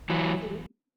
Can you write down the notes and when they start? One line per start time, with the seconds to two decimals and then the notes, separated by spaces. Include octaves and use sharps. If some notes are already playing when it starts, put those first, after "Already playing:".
0.10 E3 F#3